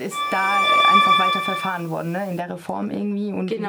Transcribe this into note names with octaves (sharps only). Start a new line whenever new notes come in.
D6 A6